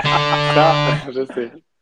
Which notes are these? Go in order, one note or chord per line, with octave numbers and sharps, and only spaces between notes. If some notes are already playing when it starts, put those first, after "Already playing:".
D3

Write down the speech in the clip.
Ça, je sais.